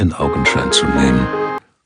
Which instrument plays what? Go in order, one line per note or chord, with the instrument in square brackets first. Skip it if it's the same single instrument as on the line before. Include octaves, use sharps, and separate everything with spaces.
[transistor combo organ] C4 [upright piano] G#4
[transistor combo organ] F4 [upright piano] A#4
[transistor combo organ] G#3 [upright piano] G#4
[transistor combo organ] D#3 [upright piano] A#4
[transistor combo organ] C4
[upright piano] G#4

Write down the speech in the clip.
in Augenschein zu nehmen.